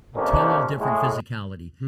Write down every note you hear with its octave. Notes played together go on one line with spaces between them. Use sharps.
F2 C3 D#3 A#3 C#4 D4
A2 G#3